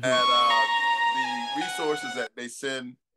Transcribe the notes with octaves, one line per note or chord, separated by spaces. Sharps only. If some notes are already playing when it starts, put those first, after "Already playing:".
C#6
A#5
G#5
F#5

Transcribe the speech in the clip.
that uh, the resources that they send